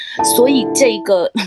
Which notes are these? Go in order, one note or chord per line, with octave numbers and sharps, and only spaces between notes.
G2 A#2 D3 E4 A5